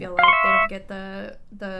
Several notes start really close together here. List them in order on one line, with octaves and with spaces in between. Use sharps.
F5 C6 C#6 E5